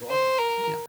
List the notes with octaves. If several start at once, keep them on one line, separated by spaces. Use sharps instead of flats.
C5
A#4